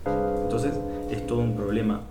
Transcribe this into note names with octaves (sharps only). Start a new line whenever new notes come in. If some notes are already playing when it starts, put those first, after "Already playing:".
C2 D4 G#4 B4 C5 F5